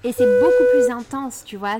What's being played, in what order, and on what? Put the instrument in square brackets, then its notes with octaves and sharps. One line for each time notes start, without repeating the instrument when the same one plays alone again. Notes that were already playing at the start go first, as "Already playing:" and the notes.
[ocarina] B4